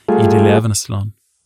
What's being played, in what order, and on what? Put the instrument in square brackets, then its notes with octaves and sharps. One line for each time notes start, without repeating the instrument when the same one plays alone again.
[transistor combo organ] G3 A3 F4 G#4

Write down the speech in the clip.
i de levendes land.